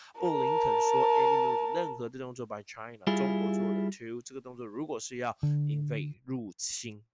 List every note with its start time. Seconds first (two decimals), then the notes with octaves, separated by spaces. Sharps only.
0.21 A#4 A5
3.07 G3 E4 F4 G#4
5.43 D3